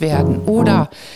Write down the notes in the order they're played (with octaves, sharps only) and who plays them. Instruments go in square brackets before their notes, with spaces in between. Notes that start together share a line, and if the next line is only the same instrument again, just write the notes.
[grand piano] F#2 C#3 E3
A2 E3 A3 C4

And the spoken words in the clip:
werden oder